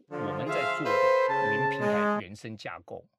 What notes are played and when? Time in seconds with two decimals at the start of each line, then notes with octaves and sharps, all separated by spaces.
0.10 D3 F3
0.47 F4 G#4 C5 E5 F5
0.85 A4 B4 C5
1.28 C#3 A5
1.80 G#3